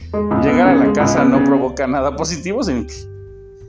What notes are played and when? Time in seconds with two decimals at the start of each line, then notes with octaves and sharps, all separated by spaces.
0.13 G#3
0.31 C#2
0.47 B3
0.65 C#3
0.83 G#3
1.00 C#2
1.17 B3
1.35 C#3